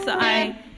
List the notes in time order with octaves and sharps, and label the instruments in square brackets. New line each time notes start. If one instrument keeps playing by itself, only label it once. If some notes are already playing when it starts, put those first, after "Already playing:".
Already playing: [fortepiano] G4
F#4
[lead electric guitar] D#4